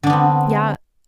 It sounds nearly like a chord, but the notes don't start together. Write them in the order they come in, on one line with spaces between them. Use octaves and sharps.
D3 D4 B3 C4